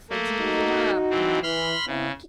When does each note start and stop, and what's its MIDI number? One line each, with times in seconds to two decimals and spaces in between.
0.10 0.91 57
0.10 0.91 58
0.40 1.43 63
0.40 1.43 66
1.10 1.39 52
1.10 1.39 60
1.43 1.74 52
1.43 1.85 83
1.43 1.85 84
1.43 1.85 89
1.87 2.12 49
1.87 2.08 59
1.87 2.08 60
1.87 2.08 64